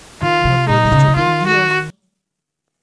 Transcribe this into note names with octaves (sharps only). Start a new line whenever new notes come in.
D#3 F4
C3
A#2 D#4
D#3
C#3
C#3
D#3 F4
F#4